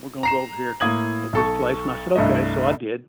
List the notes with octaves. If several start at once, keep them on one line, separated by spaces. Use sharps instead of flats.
A#5 C7 E7
A2 A#3 D#6 G#6 F#7
B1 A4 C#6
C2 G2 A3 D#5